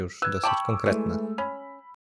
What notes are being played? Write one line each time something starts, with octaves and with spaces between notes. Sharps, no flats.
B4 E6 G#6
G5 A5 B5 C#6 D6
E3 G#3 A3
C#4 B5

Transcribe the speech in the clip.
już dosyć konkretne?